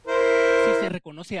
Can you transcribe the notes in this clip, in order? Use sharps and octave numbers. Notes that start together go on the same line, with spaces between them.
E4 A#4 C5